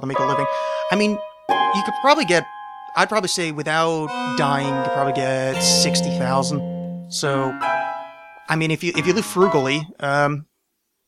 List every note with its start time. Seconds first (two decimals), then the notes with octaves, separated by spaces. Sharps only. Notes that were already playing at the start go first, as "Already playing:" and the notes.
0.14 C#5 D#5 B5 D6 D#6 B6
1.49 G5 G#5 C6
4.07 B3 B4 C5 F#5
4.60 A#3 B3 G#4 A#4 C5 A#5
5.53 F2 A#4 A5 C6
7.25 C#3
7.61 E5 G5 G#5 B5 E6
8.94 G#2
9.41 E5 B5 C#6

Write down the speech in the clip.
to make a living? I mean, you could probably get, I'd probably say without dying, you could probably get 60,000. So I mean, if you if you live frugally, um,